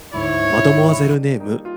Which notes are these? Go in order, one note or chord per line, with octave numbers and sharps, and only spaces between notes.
D2 G#2 D3 E4 C#5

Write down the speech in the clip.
マドモアゼルネーム